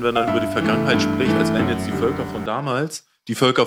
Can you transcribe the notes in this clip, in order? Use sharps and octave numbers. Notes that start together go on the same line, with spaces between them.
F5
G2 E5
E3 A3
G2
E3 A3
F#2
D3 G3